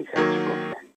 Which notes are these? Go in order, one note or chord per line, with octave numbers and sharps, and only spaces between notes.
D#3 F#3 A#3